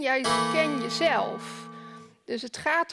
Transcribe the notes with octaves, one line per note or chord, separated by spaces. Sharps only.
E3 A3 A#3 E4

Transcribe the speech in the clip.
jij, ken jezelf. Dus het gaat